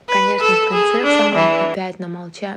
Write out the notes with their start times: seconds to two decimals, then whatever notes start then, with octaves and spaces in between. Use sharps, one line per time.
0.09 B4
0.41 A4
0.73 G#4
1.04 D4
1.36 E3